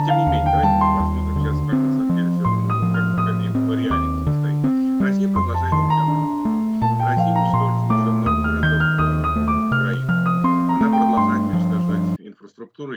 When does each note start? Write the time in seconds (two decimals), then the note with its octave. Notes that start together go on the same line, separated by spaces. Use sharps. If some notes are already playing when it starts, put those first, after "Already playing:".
Already playing: D3 A5 A#5
0.09 F5
0.27 D#2 F5
0.46 G5
0.63 G3 A5
0.81 C6
1.00 D#2
1.36 D3
1.73 C4
2.09 F3
2.45 A2 C6
2.70 D#6
2.82 F3
2.94 F6
3.17 A2 D#6
3.55 C4
3.90 D#2 D6
4.27 D3
4.64 C4
5.00 G3
5.36 F2 C6
5.54 A5
5.72 D#3 C6
5.90 A#5
6.08 D4
6.45 A3
6.82 A#2 A5
7.00 G5
7.17 F3 F5
7.36 A#5
7.53 A#2 C6
7.90 A3 D6
8.26 D#2 D#6
8.44 F6
8.63 D#3 G6
8.80 F6
8.98 D#2 D#6
9.24 D#6
9.36 A3
9.48 D6
9.71 C3 F6
10.09 F3 F6
10.26 D#6
10.44 C4 C6
10.69 A#5
10.81 A3
10.93 G5
11.17 G2 C6
11.53 F3
11.89 G2